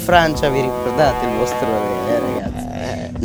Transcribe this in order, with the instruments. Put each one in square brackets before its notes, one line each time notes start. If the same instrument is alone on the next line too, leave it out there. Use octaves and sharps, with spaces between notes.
[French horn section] B2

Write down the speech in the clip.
Francia, vi ricordate il vostro re, eh, ragazzi?